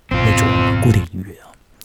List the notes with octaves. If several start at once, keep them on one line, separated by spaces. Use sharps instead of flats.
G#1 F2 B2 C4 F4